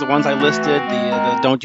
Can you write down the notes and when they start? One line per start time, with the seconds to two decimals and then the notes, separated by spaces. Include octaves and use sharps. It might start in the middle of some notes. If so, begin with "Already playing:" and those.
Already playing: D4
0.14 A3
0.39 E3 F#4
0.63 C4
0.88 G#3
1.12 C4 A#4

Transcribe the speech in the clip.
the ones I listed, the the "Don't